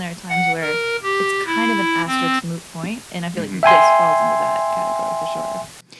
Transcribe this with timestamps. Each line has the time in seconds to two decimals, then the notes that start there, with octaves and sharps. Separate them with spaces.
0.29 F#5
0.61 A#4
1.03 G4
1.47 E4
2.07 C4
3.63 E5 G5 G#5 C6